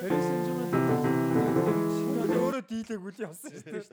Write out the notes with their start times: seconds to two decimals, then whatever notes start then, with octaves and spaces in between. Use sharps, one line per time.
0.10 D3 F3
0.72 C3 E3
0.88 B2 D3
1.04 C3 E3
1.30 E3
1.35 B2 D3
1.46 C3 E3
1.56 D3 F3
1.66 E3 G#3
2.29 F3 A3